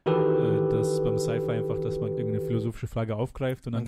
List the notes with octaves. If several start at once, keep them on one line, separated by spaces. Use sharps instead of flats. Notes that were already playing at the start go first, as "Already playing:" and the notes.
D#3 E3 F#4 G4 A4 B4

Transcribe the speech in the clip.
äh, dass beim Sci-Fi einfach, dass man irgendeine philosophische Frage aufgreift und Man dann.